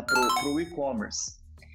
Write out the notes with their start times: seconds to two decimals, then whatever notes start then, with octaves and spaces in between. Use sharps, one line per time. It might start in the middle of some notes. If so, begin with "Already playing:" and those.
0.09 F6
0.16 A5
0.22 E6
0.29 C6
0.36 F#5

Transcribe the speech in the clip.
para o e-commerce.